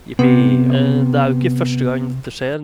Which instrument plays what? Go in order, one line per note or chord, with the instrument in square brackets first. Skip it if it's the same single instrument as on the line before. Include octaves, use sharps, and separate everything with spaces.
[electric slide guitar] C3 [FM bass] B3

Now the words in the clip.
jippi. Ja. Eh, Det er jo ikke første gang dette skjer.